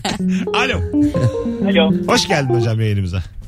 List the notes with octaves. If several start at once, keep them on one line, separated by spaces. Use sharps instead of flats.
F#3
G#4
F2
D4
C5
A#4
A#3
G3
F3
A5
G5
F4